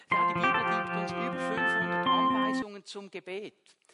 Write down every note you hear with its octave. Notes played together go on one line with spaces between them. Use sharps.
F3 C6
F3
G4
A4
F3 G4
F3
F3
C4
F3 A4
F3
C4 C6
C4